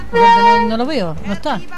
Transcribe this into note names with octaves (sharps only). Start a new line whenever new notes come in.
A#4